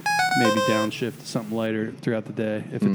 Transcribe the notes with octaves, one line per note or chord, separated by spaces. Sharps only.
G#5
F#5
F#5
C5
C5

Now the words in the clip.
maybe downshift to something lighter throughout the day if it's hmm.